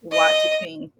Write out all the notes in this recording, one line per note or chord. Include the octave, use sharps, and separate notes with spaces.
D#5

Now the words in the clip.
what to think,